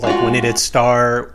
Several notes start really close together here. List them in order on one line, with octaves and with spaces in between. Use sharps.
G#3 F4 F#4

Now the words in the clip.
Like, when did it start?